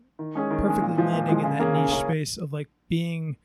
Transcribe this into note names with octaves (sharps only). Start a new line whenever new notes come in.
D#3
G#3 C#4 G#4
D#3
G#3 C#4 G#4
A#2
F3 G#3
A#2
F3 G#3
C#3
A#3 C#4 G#4
C#3
A#3 C#4 G#4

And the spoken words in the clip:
perfectly landing in that niche space of like being